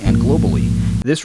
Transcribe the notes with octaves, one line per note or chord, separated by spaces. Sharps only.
A#1 G#2 F3 A#3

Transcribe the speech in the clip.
and globally. This